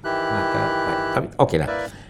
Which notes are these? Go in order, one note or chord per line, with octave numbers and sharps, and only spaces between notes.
D#3 E3 E4 G4 F#6
A#3 E4 A#4 B4 D5 E5